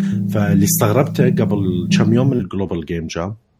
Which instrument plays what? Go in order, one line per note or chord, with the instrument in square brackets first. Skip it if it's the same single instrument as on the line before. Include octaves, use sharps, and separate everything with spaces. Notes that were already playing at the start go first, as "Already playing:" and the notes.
Already playing: [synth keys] E3 G3
A2
E3 G3
A2
E3 G3
A2
E3 G3
B2